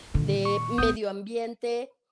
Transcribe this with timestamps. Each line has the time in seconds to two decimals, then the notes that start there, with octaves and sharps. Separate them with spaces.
0.14 A#2 D3 D#3
0.45 C#6
0.78 A1 B3 D4 D#6 G6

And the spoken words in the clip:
de medio ambiente.